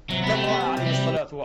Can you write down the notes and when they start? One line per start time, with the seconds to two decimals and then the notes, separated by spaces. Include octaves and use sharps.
0.10 C3 F#3
0.23 B3 G4
0.35 A3
0.44 G3 B3
0.61 C4
0.77 C3
0.86 G3
0.94 G4